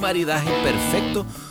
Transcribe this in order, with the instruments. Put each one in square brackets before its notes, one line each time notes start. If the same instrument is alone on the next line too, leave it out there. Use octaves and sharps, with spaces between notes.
[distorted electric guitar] D#2 [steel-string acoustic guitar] B4 F#5